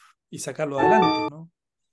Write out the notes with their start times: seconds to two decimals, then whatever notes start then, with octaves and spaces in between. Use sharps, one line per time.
0.78 F#4 A4 G#5 A5
1.02 D#4 A4 D6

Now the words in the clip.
y sacarlo adelante, ¿no?